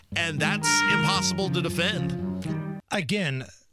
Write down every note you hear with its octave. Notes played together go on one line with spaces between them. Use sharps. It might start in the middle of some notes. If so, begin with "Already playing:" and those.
G2
D#3 G#3
G2 A#4
D#3 G#3
F#2
C#3 F3
F#2
C#3 F3
F#2
D#3 G3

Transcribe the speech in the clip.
and that's impossible to defend. Again,